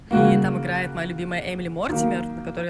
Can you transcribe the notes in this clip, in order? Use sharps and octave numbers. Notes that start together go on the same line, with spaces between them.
C#3 F#3 A#3 F#4
D#3 F#3 A#3